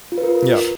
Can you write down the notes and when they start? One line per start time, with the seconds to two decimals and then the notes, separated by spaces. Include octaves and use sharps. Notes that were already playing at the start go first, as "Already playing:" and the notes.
0.12 F4
0.18 B4
0.23 A#4
0.29 B4